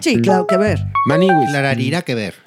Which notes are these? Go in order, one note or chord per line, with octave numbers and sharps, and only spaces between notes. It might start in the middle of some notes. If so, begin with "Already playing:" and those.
A#2
G#4
E5
G1
C#6
C#5
G5
A#2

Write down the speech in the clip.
Sí, claro que ver. Maniwis. Clararira que ver.